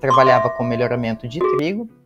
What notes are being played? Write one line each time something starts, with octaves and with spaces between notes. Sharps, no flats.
C6 D6
E5
F#4 G#4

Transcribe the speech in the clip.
trabalhava com melhoramento de trigo,